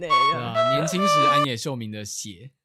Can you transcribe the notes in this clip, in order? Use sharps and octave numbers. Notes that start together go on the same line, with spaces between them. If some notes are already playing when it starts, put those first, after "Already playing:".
C#6
E5
D5